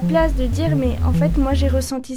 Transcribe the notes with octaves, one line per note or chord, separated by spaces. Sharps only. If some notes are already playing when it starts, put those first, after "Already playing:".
F3
G1
F#2
D3
D2
E2
E3
G1
D#2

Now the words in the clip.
place de dire, mais en fait, moi, j'ai ressenti